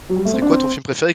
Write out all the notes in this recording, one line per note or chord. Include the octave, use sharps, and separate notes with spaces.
F#3
G3
A3
C4
D4
C4